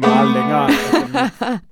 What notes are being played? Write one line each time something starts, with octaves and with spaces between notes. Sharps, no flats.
G#3 A3 B3 D6